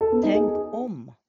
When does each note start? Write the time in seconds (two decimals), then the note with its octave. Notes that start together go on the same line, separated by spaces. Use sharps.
0.01 A4
0.12 B3
0.23 D#4
0.34 G#4